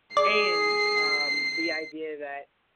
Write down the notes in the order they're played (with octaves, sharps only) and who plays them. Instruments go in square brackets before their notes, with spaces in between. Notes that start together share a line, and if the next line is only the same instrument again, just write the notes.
[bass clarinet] G#4 [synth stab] D5 [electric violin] C7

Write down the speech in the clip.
and um, the idea that